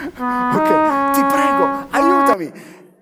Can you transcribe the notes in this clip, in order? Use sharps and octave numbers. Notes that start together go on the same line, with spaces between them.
B3
D#4
C#4
C#4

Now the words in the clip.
ok, ti prego, aiutami.